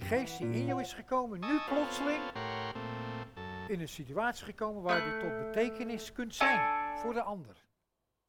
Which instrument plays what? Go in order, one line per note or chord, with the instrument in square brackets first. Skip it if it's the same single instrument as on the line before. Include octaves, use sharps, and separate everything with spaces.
[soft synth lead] F#2 [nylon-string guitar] G4
[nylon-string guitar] E3 [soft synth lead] F#5
[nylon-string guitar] A#2 [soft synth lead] F4
[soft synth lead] F4
[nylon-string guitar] C5 C#5 F#5
[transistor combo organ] D#5 G#5 A5 C#6 D#6 E6
B3 C4 F4 A4 C#5
A2 G4 A#4 C#5 F#5 C6
A#2 A3 C4
F#2 A4
[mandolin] A3 B5 F#6
D4 A4 G#5 C#6